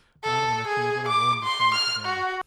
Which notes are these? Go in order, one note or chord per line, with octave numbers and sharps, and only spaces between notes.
A4
G#4
D6
C6
F6
F#4